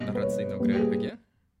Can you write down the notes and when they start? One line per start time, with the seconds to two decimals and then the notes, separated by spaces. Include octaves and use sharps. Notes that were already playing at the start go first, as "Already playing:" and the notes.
Already playing: B2 G3 A#3 D#5
0.15 B4
0.22 C#5
0.60 A#2 G3 A#3 B4
0.74 G4
0.79 G#4